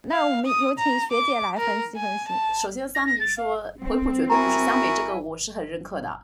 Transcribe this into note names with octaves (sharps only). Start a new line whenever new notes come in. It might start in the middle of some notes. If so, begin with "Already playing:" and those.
F5
D#6
A#5
D6
A#4
G#5
A5
A#6
A#6
A6
F5
C4
E4 F#4 A#4 G5 G#5 A#5